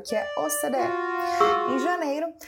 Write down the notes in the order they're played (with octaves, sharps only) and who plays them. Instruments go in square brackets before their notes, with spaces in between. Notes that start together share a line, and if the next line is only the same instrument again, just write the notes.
[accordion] D5
F4 F#4
[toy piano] G#4 C#6 E6